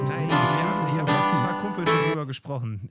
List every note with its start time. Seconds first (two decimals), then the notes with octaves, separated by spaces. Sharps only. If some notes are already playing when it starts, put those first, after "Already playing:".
Already playing: C3 G3 C4 G4
0.29 E3 B3 D4 F4
1.07 G3 B3 D4
1.86 E3 A3 E4 A4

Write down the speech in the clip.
Nein, ich, du dich wir haben? Ich habe ein paar Kumpel schon drüber gesprochen.